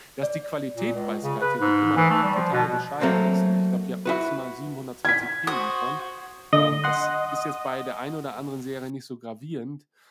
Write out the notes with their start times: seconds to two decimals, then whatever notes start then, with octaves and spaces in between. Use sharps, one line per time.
0.23 D5
0.75 A#2
0.95 C#2
1.23 C#3
1.41 B4
1.60 G#2
1.96 E3
2.10 A3
2.23 G3
2.35 F3
2.53 B2
3.01 F#3 A3 A#3 C4 D4
4.05 E4 F#4 B4
5.05 G#6 B6
5.47 F#4 C5 D#6
6.53 D3 D#5
6.84 F#5 C6 F#6